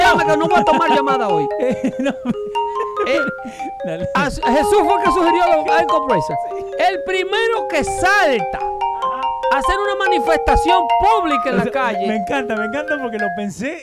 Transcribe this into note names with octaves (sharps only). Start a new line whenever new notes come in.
G#4 A#5
G#5
G#4
G#4
G#5
C5 A#5
G#4 A#5
G#4 G5
G#4 G#5
D#5
C5
C5
C5
G#4
G#4 A#5
G#4 C6
C5 D#6
C5 F6
G5
G5
C#5
C#5
C#5
G#4 A#5
G#5
G#4
G#5
F5
A#5
G5 C6
G5 A#5
D#5 G5
A#4 G#5
D#5 C6
D#5 A#5
F5
G4
C#5
C#5
G4
G4
C5 G#5
G4
G5
C5
G4 G#5
C5 G5
G4 G#5
G5 A#5
C5 C6
G5 A#5
C5 A#5
G5 C6
C5
A#4 G#5
A#4 G5
A#4 G#5
F5 A#5
F5 A#5
F5 C#6
F5 D#6
G#4
C#5
F5
F5
G#4
F5 F6
C5
G6
F5
F5 G#6